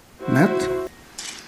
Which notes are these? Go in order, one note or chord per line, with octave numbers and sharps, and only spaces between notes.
E4 F#4 C5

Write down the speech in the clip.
Mert